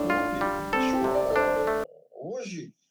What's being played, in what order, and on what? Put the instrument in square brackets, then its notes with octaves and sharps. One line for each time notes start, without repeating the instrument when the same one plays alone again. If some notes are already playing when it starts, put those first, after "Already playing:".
Already playing: [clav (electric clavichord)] A2 [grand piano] D4
[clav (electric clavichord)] F4
G3
[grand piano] C4 [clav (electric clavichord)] A4
[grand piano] G4
[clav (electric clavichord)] C3
[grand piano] D5
A4
[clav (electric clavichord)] D4 [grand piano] C5
[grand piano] A4
[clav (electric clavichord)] A3